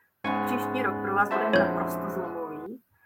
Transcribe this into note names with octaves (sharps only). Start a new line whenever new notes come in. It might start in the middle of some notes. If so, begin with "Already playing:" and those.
G#2 C#3 G#3 B3 G#5 C#6
E3 G#3 F#4 C5 E5 A5
A#1 F2 C#5 G6